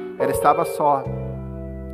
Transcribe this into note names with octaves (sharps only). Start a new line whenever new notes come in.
A4 A#4 C5 C#5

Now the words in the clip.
Ela estava só.